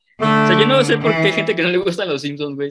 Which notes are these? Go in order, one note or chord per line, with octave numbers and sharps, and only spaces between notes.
D3 A3
E3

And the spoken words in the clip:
sea, yo no sé por qué hay gente que no le gustan los Simpsons, güey,